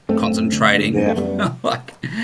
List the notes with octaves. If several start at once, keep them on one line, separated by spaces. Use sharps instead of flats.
F#2 A3 C4
F#2
D3
D3
F#2 B3
A3
F#2 G3 B3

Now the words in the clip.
concentrating. Yeah. like